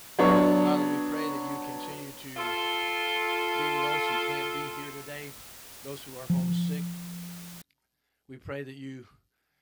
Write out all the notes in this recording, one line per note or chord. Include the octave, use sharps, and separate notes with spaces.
F#3 B3 D4 C#5
F4 A4
F3